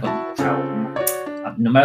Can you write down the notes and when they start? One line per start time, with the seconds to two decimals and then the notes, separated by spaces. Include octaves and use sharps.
0.04 E4 F#4 A5
0.39 C#3 C4 F4 A4
0.96 F#4 C#5 D5
1.26 D4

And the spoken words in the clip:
cuando, o sea, nombrar